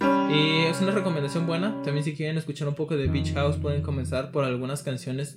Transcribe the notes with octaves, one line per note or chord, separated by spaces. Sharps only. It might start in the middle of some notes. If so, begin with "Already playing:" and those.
G3 C#4
F2 D#3